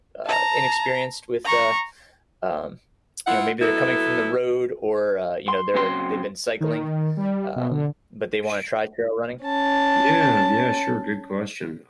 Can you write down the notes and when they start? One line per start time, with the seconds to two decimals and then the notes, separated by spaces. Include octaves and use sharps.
0.25 A5 A#5
1.45 A#5 C#6
3.26 E4 F4 F#5
3.61 F#3 B3 E4 A4
5.48 C6
5.74 A#2 C#3 F#3 C4 A#4 C6
6.61 D#3
7.17 G3
7.56 B2
7.71 D3
9.43 C#4 A5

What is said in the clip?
uh, inexperienced with uh, um, you know maybe they're coming from the road or uh, you know they're they've been cycling um, but they want to try trail running. Yeah yeah sure good question.